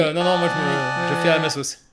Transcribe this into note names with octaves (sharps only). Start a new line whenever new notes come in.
D5 D#5 F#5 G#5 A5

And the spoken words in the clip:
euh, non non moi je, me- je fais à ma sauce.